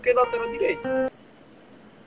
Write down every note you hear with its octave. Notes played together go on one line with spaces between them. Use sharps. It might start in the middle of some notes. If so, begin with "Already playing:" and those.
A#4
C4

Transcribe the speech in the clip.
que lateral direito.